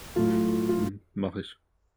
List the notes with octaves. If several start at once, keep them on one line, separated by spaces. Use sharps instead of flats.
A2 F#3 A3 F4
F4